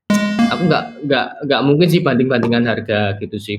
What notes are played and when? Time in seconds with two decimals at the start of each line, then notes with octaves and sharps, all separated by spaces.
0.10 G#3
0.39 A#3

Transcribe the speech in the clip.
aku nggak nggak nggak mungkin sih banding-bandingan harga gitu sih.